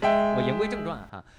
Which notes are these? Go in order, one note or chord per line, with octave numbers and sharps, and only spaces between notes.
G#3 E5 G5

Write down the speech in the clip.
我言归正传哈，